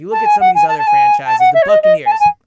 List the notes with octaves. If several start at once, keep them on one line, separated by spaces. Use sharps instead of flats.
A5
G#5
F#5
G#5
A5
A5
G#5
A5
F#5
E5
C#5
D#5
D#5
G#5
A5
G#5